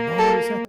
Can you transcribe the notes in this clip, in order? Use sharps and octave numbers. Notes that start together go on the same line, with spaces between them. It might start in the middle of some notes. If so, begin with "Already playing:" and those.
Already playing: A#3
A4